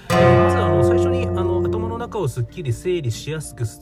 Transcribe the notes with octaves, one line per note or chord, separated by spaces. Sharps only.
F#2 F3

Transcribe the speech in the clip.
えー、まずあの最初にあの頭の中をすっきり整理しやすく